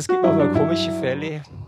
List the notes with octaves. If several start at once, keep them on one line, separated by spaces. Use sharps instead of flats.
F#4
G2 F#3 E4
D4
E4